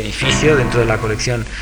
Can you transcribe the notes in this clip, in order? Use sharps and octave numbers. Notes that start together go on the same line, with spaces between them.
G1 C2 G2 B2 E4 A#6